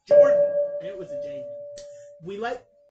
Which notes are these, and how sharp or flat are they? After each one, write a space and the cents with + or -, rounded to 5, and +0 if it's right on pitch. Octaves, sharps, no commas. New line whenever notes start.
D5 -25